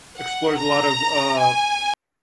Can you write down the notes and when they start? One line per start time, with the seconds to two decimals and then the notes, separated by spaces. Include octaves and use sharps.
0.17 F#5
0.57 A#5
1.37 G#5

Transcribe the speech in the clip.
explores a lot of uh,